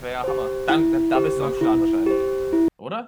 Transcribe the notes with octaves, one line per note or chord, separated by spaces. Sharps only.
G4 C5
E4
G4 C5
E4
G4 C5
E4